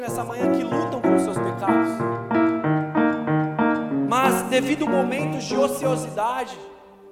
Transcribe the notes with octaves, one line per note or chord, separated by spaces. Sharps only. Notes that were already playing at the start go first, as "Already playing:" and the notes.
A#2
F#3 C#4 E4
A#2
F#3 C#4 E4
A#2
A#3 E4
A#2
A#3 E4
D#3
A#3 D#4
D#3
A#3 D#4
C#3
F#3 A#3
C#3
F#3 A#3
D#3
G#3 B3
D#3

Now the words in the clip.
nessa manhã que lutam com os seus pecados. Mas devido a momentos de ociosidade,